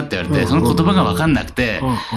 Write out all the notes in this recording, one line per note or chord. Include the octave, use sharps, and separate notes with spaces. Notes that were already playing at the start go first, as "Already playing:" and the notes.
F2